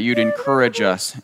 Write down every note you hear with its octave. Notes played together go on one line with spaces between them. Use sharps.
D5
B4
C#5
B4
A#4